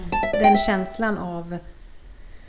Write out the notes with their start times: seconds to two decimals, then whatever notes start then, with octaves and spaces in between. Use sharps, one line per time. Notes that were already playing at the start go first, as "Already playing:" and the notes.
0.12 A5
0.23 E5
0.33 D5
0.44 G5
0.54 E5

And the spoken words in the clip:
Den känslan av